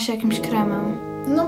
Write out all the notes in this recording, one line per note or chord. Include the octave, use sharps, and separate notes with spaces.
D#2 C#3 E3 G#4
G#2 D#3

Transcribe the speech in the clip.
się jakimś kremem. No